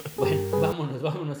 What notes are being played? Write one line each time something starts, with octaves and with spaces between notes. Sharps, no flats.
G#4
G2 G4 A#4
G3 G#4 B4